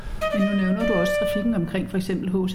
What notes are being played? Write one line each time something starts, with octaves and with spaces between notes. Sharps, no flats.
D#5
D5
D#5
D5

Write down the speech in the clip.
Men nu nævner du også trafikken omkring for eksempel H.C.